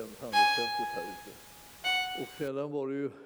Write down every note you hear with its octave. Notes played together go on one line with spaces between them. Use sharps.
G#5
F#5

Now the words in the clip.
handelscentret här ute. Och sedan, var det ju,